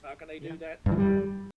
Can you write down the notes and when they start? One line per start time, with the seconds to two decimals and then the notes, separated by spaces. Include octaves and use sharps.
0.86 G2
0.92 E3
0.98 G3